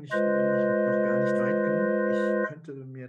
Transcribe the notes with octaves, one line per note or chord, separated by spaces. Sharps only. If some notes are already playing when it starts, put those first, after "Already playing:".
G#3 F4 B4 C5 D#5